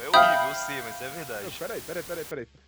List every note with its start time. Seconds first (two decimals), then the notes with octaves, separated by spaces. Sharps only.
0.14 E5 F5 G5 B5 D#6 G6